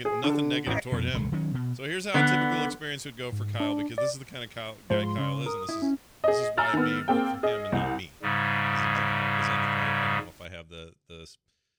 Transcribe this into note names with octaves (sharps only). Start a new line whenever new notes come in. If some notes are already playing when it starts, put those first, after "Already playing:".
G#4
D3
A1
F2 B2
D#1 C2 G#3 A3
D#3 F#3 C#4
B2
D3 B3
G#2
D4
D5
G#2 F3 C5
C6
C#3
A#4 D#6
E4
C#4
G#4 D#5
G#5 A#5 E6 F6 A6
D#3 B3
A#3 C4 G#4 G5
G#4 D#5
C2
G#2 C#3 G3